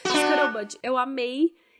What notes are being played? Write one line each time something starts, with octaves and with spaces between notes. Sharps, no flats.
B3 D4 F#4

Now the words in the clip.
Scuttlebutt, eu amei.